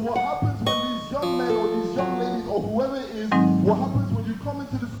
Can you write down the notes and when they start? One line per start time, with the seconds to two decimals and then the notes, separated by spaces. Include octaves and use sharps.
0.15 F#5
0.67 D#5 C#6
1.22 F3
1.49 A4
1.98 F#3
3.31 G#2 D#3 F#3 G#3 C4 D#4